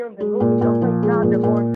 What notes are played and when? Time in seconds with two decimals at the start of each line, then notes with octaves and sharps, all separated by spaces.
0.20 G#3
0.40 A#2
0.61 A#2
0.82 F3
1.03 G#3
1.23 A#2
1.43 A#2